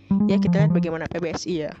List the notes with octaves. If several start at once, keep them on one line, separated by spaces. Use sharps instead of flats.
G3
G#3
G3
F3
D#3
F3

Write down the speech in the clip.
ya kita lihat bagaimana PBSI ya.